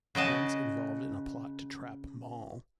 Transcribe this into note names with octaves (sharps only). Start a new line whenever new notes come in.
C#3 F#4 D#5 A5